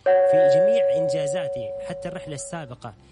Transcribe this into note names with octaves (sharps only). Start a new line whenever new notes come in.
C#5 F#5